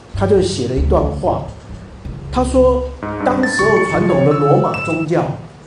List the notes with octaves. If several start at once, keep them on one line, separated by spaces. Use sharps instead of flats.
G2
D2
G#2
F#2
C#2
G#2
G2
A6
C#6
C#7
F3
C#5
E6
E7